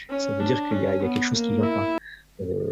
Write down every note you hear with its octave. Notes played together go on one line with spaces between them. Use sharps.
C#4
D4
C#4
B3
A#3
E4